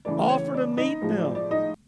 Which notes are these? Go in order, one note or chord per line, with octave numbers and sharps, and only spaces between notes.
C#3 E3 A3 D5
C#5
D5
D#4 D#5
A2 F3 G#3
D5
D5
D#4 D#5